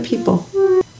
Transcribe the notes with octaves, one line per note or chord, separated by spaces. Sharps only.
F4
G4
F#4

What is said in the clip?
people.